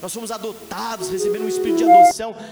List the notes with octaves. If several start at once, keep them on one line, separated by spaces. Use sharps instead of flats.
F#4
G#4
F#4
E4
F5